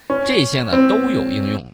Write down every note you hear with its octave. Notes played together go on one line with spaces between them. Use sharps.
C#4
C4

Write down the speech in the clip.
这些呢都有应用。